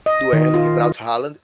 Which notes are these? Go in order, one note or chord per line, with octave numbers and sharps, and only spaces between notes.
D#5
D#3
F4